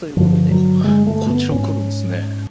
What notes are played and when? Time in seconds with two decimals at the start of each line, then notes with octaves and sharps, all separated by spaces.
0.17 G2 D3 F3
0.51 F#3
0.84 G#3
1.07 A3
1.30 B3
1.52 G#2 C#4